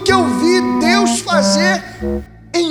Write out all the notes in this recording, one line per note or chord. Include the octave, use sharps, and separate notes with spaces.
B3
A#3
G3
C#2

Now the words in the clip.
que eu vi Deus fazer em